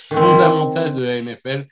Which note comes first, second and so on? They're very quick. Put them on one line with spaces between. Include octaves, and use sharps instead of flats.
D#3 F#4 C4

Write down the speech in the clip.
fondamentales de la NFL.